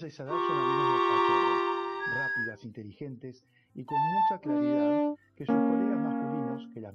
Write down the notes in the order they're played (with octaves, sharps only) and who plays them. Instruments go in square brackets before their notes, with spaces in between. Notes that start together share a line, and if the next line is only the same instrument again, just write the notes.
[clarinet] F4 [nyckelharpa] G4 [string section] A#5 [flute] C#6
[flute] G#6
[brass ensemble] A5
D4
[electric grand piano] A#3 C#4